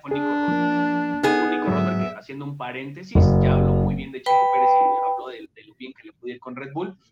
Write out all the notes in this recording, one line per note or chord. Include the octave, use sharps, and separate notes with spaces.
D4 G#4
F3 A#3
B3 D#4 G#4
G#2 F#3 E5
F#1
B4 G5 B5